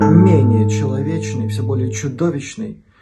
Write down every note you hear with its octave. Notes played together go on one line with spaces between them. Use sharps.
G#2 A4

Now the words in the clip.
менее человечной, все более чудовищной